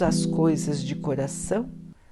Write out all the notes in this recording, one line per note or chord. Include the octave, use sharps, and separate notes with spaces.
E3 G3 B3